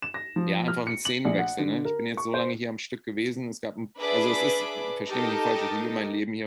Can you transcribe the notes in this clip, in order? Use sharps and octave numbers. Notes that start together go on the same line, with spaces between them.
E7
A#6
F3
F6
C#7
F#7
A#1
F#5
D3
A#4
C#6
C5
D4 G#4 B4 E5 B5 D6
D#4 G4 A4 A#4 D#5 A5